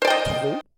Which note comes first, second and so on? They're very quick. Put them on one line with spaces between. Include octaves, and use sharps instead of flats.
C5 D5 G5 D#5